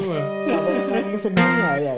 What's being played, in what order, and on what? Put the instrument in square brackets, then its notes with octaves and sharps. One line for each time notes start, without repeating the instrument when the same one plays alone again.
[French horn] G3 [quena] D#5
[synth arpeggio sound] F3 C7 [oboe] A#4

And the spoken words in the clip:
mah. Sampai saking sedihnya ya